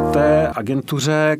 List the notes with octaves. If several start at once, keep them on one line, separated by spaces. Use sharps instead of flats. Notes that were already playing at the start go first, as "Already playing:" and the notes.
Already playing: D#2 D#3 A#3 F4 A#4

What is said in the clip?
té agentuře,